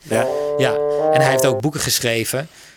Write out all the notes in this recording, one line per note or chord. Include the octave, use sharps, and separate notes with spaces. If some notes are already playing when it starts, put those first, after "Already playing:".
C3
D3
D#3
C3